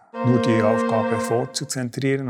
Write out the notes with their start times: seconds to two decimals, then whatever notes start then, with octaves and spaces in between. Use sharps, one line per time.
0.14 A#3 C5